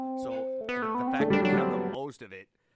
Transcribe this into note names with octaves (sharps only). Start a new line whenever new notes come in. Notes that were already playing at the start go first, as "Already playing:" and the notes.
Already playing: C4
A3
B3
A3
B3
C4
A3 D4
G3 D4
F#3 D4
G3 C4
B3